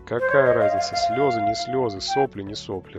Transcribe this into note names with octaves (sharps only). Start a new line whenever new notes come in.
C5
C#5
D#5
F5
F5
F5
F5
G5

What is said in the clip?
Какая разница? Слезы, не слезы, сопли, не сопли.